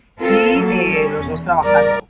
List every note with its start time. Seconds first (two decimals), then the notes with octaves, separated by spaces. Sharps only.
0.20 C4 F4 A4 A#4
0.58 F#3 A#3 A4
0.86 G3 C#4
1.20 E2
1.61 G3 A#4 D5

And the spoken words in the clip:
y eh, los dos trabajando.